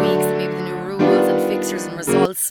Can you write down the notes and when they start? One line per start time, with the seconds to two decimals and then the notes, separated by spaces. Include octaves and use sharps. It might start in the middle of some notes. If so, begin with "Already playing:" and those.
Already playing: D3 F#3 A3 D4
0.99 D#3 G3 B3 D4 F4
2.07 C#3 F#3 A#3